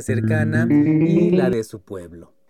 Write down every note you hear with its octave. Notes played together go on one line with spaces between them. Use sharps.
A2
A2
A2
A#2
D3
D#3
E3
F3
F#3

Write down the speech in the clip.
cercana y la de su pueblo.